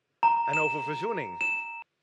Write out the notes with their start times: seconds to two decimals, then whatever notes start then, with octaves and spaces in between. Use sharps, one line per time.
0.23 A#5
0.53 E7
1.41 E7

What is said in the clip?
En over verzoening,